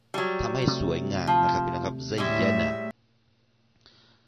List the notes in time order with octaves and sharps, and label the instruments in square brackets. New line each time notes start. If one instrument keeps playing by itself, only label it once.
[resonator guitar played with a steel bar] F#3 G3
[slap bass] C3 A3
[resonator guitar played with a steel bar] F3
[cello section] A2 E5 [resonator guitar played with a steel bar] G3 G#3